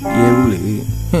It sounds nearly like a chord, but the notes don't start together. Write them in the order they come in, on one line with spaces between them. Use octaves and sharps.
C#4 G3 F4 C4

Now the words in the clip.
ရဲဘူးလေဟင်